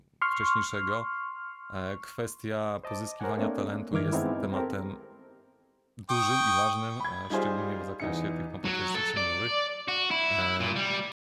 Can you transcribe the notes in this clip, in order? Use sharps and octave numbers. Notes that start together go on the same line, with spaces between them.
C6 C#6 F6
C5 D#5 A5 D6
A#4 C5 C#5 F#5 G#5
A3 A#3 C4 D4 C#5
G2 D#3 E3 D6 F6 G#6
G#3 B3 C4 D#4 E4
C4 G4 A4 A#4
G5 C#6 D#6
B5 G#6
G3 D#4 F4 G4 G#4 C5
E2 D#4 C#7
F#3
A4
D5
F#4
E4
E4
A#2
G3